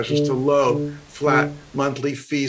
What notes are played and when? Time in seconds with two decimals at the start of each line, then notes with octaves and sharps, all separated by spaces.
0.10 D3
0.68 D3
1.26 D3